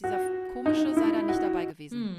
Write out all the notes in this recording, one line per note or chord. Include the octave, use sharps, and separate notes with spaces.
F#4
D#4
E4
F#4